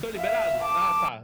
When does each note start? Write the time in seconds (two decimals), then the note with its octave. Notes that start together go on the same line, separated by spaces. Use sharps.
0.17 E5 F5
0.63 A5 D6